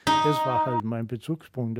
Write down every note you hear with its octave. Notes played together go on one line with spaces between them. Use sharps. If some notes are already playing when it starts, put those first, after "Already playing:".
D#4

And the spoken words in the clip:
das war halt mein Bezugspunkt.